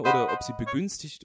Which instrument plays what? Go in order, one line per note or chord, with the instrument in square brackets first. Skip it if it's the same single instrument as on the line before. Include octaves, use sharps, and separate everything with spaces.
[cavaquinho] B4 D#5 F#5 B5 [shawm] C5
[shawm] C5
C#5